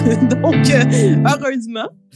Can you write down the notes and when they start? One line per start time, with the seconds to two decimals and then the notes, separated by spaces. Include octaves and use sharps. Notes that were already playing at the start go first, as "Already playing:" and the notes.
Already playing: A2 E3 A3 D4 A4
0.52 D3 A3 C4 E4 A4